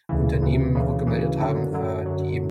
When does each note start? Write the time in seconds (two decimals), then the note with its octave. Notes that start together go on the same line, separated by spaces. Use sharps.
0.09 D2 C#3 E3
0.42 D2 C#3 E3
0.75 D2 C#3 E3
1.07 D2 C#3 E3
1.41 F#2 D3 F#3
1.73 F#2 D3 F#3
2.06 F#2 D3 F#3